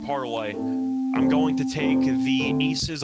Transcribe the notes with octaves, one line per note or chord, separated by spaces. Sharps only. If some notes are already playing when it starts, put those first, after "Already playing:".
Already playing: A3 D4
A2 A3 C4 D4 A4
F1 F2 C3 F3
F1 F2 C3 F3 C4
D2 D3 A3 C4